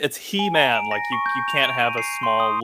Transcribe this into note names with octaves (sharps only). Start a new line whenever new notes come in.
G#5
A#5
D7
A#6
C#6
G6
F7
D7
D#7
C7
C6
D#6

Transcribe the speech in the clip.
it's He-Man. Like you you can't have a small